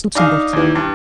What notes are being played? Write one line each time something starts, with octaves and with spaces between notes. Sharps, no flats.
D4 D#4 F5
D#2 E3
G2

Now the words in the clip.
toetsenbord.